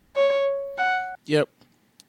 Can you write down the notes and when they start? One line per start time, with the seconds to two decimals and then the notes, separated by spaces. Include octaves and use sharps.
0.16 C#5
0.78 F#5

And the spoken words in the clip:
yep.